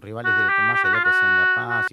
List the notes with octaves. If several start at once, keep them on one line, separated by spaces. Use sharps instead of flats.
F#4
G4
G4
F#4
F4
F#4
F#4